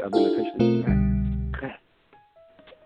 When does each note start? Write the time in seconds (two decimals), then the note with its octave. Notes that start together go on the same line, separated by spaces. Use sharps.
0.13 D4 E4 F4 G4 A4 F5
0.59 B2 A3 C4 F4 A#4
0.87 C2 B2 D3 G3